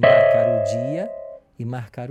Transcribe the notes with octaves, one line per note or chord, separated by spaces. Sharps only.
C5 C#5 D#5 E5